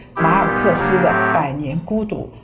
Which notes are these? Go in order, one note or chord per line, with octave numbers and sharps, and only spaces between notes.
D#3 G#3 C#4 E4 G4
A#2 G3 B3 D#4
C#3 F#3 A#3 D4 G4
A2 F#3 A3 C4 G4